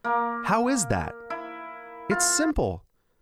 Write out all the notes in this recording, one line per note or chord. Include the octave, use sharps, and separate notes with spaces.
A#3
E4
F4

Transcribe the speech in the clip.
How is that? It's simple.